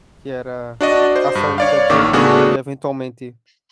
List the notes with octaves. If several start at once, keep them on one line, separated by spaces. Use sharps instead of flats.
D4 F#4 D5 D#5
C5
G2
C#5 D5 F5
A1 D#3 A#3 C#6 D6
C#3 A3 B3 D4 F#4 G#4